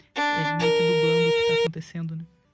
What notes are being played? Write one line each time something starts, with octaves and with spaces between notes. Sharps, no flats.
D4
A#4